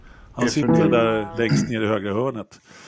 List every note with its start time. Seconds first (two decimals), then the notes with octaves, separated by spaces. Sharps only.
0.68 E3